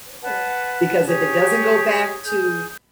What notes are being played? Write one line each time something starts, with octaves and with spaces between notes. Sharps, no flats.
B4 F#5 A5
G4 G#4 C#5
G#4 G6